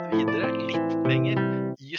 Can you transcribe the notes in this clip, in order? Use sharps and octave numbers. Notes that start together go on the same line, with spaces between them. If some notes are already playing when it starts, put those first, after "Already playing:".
Already playing: F3 E5
A2
D5
C4
E3
C3
G3